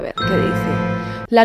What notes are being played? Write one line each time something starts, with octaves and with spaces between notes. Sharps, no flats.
G#1 A2 F3 A4 B4 C5 E6 G6